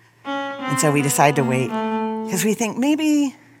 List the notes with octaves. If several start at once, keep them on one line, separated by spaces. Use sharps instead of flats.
C#4
C4
B3
A#3
A3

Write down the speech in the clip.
And so we decide to wait because we think maybe